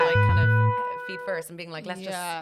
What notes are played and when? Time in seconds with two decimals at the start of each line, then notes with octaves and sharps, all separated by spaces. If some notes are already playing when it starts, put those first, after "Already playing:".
Already playing: B4
0.15 G#2
0.29 F#2
0.36 G#2
0.43 A2